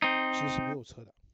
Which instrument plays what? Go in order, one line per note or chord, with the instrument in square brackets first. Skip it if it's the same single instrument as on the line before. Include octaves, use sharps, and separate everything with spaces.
[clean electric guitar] C4 D#4